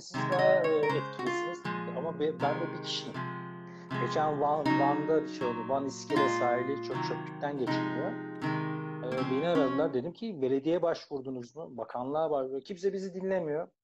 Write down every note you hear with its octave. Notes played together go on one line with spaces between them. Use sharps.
C3 D#3 G#3
C#5
D#5
C#5
A#4
C#3 G#3 C5
F#4
F4
A#2 F3 G#3
C3 D#3 G#3
C3 F3 G#3
C3 F3 G#3
C#3 F#3 D#4
A#2 F#3
D#4
A#2 G#3 F4
C3 D#3 F#3
C3 F3 G#3 D#4
C3 D#3 G#3
A#3
C#3 F3 G#3 C4
C#4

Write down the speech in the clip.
siz daha e, etkilisiniz. Ama be, ben de bir kişiyim. Geçen Van, Van'da bir şey oldu. Van İskele sahili çok çöplükten geçilmiyor. E, beni aradılar. Dedim ki belediye başvurdunuz mu? Bakanlığa başvurdu. Kimse bizi dinlemiyor.